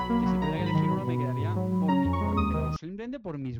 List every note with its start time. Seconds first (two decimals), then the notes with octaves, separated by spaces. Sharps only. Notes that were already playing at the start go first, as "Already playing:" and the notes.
Already playing: B1 F#3 B5
0.09 A#3
0.26 F#3
0.42 D#3 A#5
0.58 G#2
0.66 B5
0.74 D#3
0.91 B2
1.07 B2
1.23 B2
1.39 G#2
1.56 F#3
1.72 F#3
1.88 C#4 A#5
2.05 F2
2.13 C#6
2.21 G#3
2.37 D#2 D#6
2.54 D#3